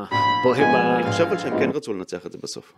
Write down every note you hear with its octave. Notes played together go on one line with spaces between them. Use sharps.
A#1 B5
A#2 F3 G#3 B3 G#5
A#1 F5
A#2 F3 G#3 B3